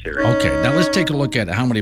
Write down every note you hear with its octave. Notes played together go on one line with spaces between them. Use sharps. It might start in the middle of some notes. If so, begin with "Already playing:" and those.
C#4 D#4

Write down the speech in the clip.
series. Okay, now let's take a look at how many